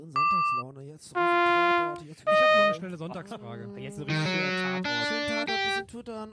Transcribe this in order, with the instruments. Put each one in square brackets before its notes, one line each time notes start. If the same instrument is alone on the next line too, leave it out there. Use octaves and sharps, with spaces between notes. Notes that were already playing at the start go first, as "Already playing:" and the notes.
[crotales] D6
[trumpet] F4
D#5
[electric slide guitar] D#3
F#3
D4
G4